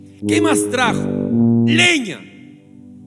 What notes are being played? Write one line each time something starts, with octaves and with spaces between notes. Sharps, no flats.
G#2
G1
A#2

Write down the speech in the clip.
¿Qué más trajo? Leña.